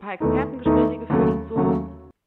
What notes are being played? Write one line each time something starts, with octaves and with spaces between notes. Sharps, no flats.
E2 D#3 A3 D#4
E2 D#3 A3 D#4
D#2 C#3 F#3 A3
D#2 C#3 F#3 A3